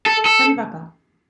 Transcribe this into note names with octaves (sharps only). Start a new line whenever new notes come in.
A4
A4